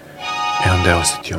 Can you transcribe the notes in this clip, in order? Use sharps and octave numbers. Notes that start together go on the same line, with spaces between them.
F#5 G#5 A#5 D#6